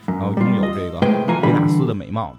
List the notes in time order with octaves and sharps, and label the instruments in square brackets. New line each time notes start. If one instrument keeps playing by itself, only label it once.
[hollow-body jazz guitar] F#2
G3 F4
D#5
A2 C3 G#3 B4 G5
F2 E3 F4 G#5 A#5
D3 E3 G3 G4 G#5 B5